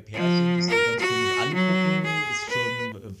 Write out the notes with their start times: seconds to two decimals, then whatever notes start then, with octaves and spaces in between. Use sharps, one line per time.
0.14 F3
0.69 A#4
1.00 F#4
1.54 F#3
2.05 G#4
2.49 B4